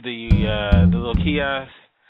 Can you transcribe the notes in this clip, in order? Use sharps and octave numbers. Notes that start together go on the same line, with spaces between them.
G2
F2
F2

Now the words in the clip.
the uh the little kiosk